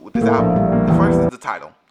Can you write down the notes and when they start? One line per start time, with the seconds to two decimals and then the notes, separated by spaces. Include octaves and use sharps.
0.15 A#3
0.21 A2 A3
0.38 A#1
0.56 A#1 G3
0.72 A#3
0.88 E2 E3
1.06 G3